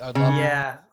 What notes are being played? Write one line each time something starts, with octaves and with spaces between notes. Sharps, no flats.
C#3